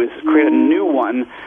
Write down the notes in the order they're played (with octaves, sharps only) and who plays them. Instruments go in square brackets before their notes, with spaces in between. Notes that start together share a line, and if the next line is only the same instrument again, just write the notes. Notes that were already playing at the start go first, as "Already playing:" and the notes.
[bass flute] D#4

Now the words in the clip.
is create a new one